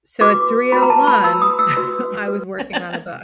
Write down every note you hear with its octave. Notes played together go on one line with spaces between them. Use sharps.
F#4 B4 D6
F#4 B4 B5
A#5
A5
B5
F#4 B4 E6
D#6
E6
F#4 B4
B4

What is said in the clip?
So at 301, I was working on a